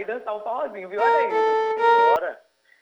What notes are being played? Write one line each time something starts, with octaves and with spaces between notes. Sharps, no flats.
A#4
A4
A#4